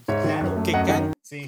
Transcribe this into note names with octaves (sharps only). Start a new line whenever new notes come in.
G#2 C#5 E5
D#3
F#2
A3
F#2 D#5 F#5
D#3 D#5 F#5